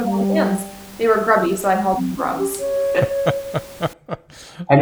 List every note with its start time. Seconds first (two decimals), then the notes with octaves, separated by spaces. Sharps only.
0.02 G3
1.74 G#3
1.96 C4
2.17 C#4
2.39 G4
2.60 C#5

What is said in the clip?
hold hands, they were grubby, so I called him Grubs. And